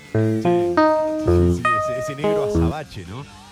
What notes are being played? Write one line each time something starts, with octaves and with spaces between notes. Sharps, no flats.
A2
F3
D#4
F2
D#5
G#3
E2